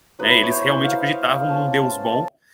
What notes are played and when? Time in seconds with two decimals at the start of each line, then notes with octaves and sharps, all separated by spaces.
0.19 F#3 B3 E4 B4
0.43 C#5
0.52 C5
0.84 F5
1.48 G#3 C#4 F4 A5
1.81 A5
2.12 A5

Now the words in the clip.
Né? Eles realmente acreditavam num Deus bom